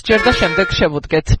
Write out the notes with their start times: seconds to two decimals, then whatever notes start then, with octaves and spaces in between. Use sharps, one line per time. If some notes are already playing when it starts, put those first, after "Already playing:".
0.11 C#5
0.17 A4
0.23 F4
0.29 A#4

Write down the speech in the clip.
ჯერ და შემდეგ შევუდგეთ.